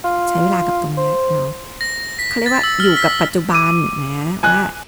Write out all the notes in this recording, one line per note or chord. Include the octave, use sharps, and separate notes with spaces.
F4
C5
A#6
B6
A6
E6
F6
B6
D6 E6 D#7
G#5 F#6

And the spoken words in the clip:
ใช้เวลากับตรงเนี้ยเนาะเขาเรียกว่าอยู่กับปัจจุบันนะว่า